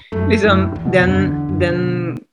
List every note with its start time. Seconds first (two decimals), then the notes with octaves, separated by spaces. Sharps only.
0.12 F#2 A3
0.43 F#2 A2
0.76 E2
0.85 B2
1.03 E2
1.07 F#2 D3
1.28 E2
1.49 F#2
1.70 B2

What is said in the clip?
liksom, den, den,